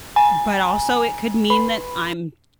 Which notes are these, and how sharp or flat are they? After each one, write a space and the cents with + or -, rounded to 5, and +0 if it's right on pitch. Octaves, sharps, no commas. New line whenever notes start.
G#5 +0 B5 -45
B4 +0 B5 +0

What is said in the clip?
But also, it could mean that I'm